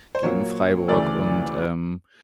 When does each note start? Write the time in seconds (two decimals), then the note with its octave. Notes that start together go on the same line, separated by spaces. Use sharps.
0.15 C5
0.23 A#2 F#3 A#3 C#5
0.88 D2 C#3 E3 A3 D5